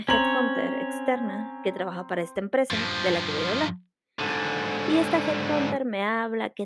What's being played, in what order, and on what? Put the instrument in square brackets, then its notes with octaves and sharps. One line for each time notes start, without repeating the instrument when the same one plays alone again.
[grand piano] C4 A#5 F#7 [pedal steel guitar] C#4 C#5
[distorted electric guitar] G2 F3
G#2 D3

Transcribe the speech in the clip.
headhunter externa que trabaja para esta empresa de la que voy a hablar. Y esta headhunter me habla que